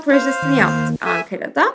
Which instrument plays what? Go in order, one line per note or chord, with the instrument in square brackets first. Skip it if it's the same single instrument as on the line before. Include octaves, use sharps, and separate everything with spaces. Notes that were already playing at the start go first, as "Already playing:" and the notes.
[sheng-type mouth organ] C5 F5
[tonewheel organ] D#3
D#3 A#3
[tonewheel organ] A4 [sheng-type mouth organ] E5 G#5